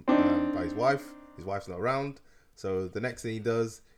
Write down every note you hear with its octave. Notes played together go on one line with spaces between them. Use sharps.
C4 D4 D#4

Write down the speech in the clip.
um, by his wife his wife's not around so the next thing he does